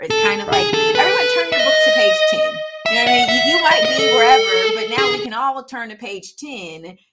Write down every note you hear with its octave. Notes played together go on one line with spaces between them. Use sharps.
A4
G#4
A4
B4
E5
D#5
E5
F#5
E5
D#5
D#5
A4
G#4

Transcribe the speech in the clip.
It's kind of right. like everyone turn your books to page 10. You know what I mean? You, you might be wherever, but now we can all turn to page 10